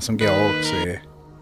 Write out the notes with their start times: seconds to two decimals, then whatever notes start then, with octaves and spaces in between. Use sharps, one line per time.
0.21 D#3 A#3 D#4 B4
0.64 A#4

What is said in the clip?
som går också i,